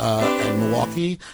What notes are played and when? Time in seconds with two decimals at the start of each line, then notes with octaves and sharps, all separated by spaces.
0.19 C4 D4 G4 B4 C5
0.54 A2 E3